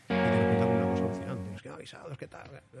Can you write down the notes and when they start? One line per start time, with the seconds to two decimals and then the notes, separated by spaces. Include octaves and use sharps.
0.10 F#2 A#3 C#4